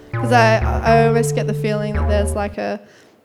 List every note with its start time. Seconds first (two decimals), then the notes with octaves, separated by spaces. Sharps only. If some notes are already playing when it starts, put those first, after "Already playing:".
0.13 A#2
0.62 D2
0.87 D3
1.95 D#2